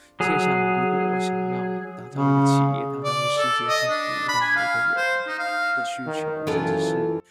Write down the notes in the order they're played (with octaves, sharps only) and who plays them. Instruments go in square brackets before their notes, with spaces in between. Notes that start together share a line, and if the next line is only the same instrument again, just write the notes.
[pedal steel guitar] F#3 G#4
[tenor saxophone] C#3
[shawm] D5
A4
D#5
D4
B5
G#5
F5
C5
D#4
F5
[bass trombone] D#3
[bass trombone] F#2 [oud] E3 F4 A4